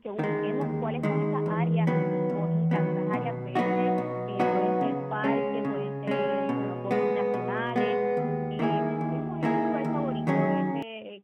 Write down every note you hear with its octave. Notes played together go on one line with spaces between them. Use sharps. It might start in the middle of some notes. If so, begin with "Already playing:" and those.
D#3 G#3
D#2
D#3 G#3
E2
D#3 F#3 B3
E2
D#3 F#3 B3
B2
F#3 B3 D#4 F#4
B2
F#3 B3 D#4 F#4
C#3
G#3 C#4
C#3
G#3 C#4
B2
G#3 B3
B2
G#3 B3
D#2
D#3 A#3 E4 G#4
D#2
D#3 A#3 E4 G#4
D#2
D#3 F#3 C#4 G#4